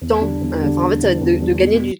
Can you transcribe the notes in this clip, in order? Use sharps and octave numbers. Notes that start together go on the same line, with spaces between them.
E2
D3 G3 D4
E2
D3 G3 D4
E2
D3 G3 D4
E2
D3 G3 D4
B2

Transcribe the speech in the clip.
temps, enfin en fait de, de, gagner du